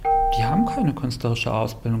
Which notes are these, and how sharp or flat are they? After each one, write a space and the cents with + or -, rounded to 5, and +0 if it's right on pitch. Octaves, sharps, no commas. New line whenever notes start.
A#4 +0 G5 +0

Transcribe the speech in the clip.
Die haben keine künstlerische Ausbildung.